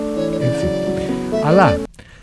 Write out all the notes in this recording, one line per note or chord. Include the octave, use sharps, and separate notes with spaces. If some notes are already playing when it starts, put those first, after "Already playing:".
Already playing: A3 D4 A4
E3 C#5
C#5
C#3 D5
F#3
F#3
B3
A3 E5
D5
C#4
D5